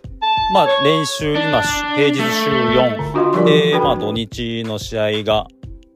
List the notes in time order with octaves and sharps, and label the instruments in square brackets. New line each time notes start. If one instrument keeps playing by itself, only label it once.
[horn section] A5
C#5
[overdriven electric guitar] D4
A3
[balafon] D3
D4 F4 F#4 D#5 F5 C6
F3 G3 F4 G4 A#4 D5
E3
D4 F#4 A4 B4 G5 B5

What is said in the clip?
まあ練習、今平日週4 で、まあ土日の試合が